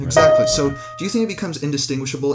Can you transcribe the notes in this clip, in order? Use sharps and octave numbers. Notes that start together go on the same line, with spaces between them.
D#5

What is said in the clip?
Exactly. So, do you think it becomes indistinguishable?